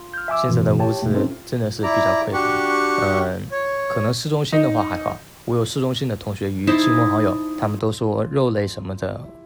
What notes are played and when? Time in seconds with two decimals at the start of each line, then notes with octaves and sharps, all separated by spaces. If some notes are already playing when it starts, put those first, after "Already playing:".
0.14 F6 G6
0.28 E5 G#5 D6 E6
0.49 G2 B2 E3
0.79 G4 C#5 G5 A5
1.02 E2 B2 A3
1.14 C4 C#4 D#4 A4 C5
1.83 E4 D5 A#5
2.33 D4 F#4 G4 C#6
3.51 C#5
4.52 D#4
6.67 D#4 E4 C5 A5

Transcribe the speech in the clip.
现在的物资真的是比较匮乏。嗯，可能市中心的话还好，我有市中心的同学与亲朋好友，他们都说肉类什么的